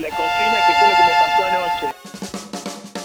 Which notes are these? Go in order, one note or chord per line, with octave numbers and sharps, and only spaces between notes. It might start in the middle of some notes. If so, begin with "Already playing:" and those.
F5 A5